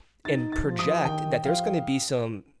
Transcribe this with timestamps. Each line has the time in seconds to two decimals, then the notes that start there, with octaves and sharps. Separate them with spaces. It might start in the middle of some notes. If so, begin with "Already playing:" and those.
0.25 D#4 A6
0.52 A6
0.65 F3
0.79 D#6
1.05 D#3 G5
1.44 F3 F5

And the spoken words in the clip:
and project that there's going to be some